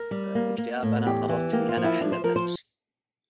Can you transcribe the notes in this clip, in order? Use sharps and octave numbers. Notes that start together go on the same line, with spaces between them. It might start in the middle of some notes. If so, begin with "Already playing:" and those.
Already playing: A#4
G3
A#3
A#3
A2
E2 G4
E3
A#3 G4
F4
F3
E4
F3 D4
C5
F3 A#4
C5